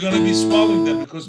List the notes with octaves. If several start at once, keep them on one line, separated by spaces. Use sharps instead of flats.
A2
E4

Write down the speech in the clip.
going to be swallowing them because